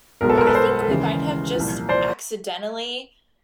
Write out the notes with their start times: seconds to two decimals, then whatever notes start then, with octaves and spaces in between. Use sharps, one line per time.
0.21 B1 B2 G#3 A#4
0.29 A4 B4
0.38 A#4
0.47 A4 B4
0.55 A#4 C5
0.88 D#2 C#3 E3 G#3
1.55 C2 A#2 F3
1.89 C5 D5